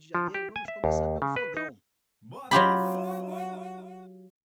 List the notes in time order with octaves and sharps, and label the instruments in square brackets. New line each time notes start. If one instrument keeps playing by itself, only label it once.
[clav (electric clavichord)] F3
G4
G#5
E5
D#2
C#3
B4
D#4
[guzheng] F#3 F4 G4 B5